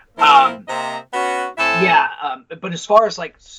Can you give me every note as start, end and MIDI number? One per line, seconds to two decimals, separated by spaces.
0.16 0.52 53
0.16 0.52 58
0.16 0.52 60
0.16 0.52 64
0.16 0.52 70
0.67 0.98 48
0.67 0.98 58
0.67 0.98 60
0.67 0.98 75
0.67 0.98 82
1.13 1.46 59
1.13 1.46 61
1.13 1.46 66
1.57 2.00 45
1.57 2.00 60
1.57 2.00 69
1.57 2.00 76
1.57 2.00 80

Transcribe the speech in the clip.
um, yeah, um, but as far as like